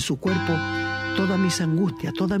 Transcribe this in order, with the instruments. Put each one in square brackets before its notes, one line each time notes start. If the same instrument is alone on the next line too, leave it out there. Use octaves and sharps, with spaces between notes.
[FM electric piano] G2 [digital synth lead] E4 [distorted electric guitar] C5 G5 [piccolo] F#6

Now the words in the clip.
su cuerpo todas mis angustias, todas